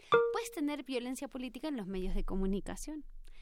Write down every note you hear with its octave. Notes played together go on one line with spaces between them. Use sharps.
A#4 D6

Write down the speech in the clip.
Puedes tener violencia política en los medios de comunicación